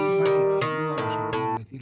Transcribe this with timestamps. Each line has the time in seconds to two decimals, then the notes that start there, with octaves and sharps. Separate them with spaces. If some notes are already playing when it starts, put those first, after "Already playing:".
Already playing: G3 G4
0.26 D#3
0.61 D#3
0.98 A2
1.33 A2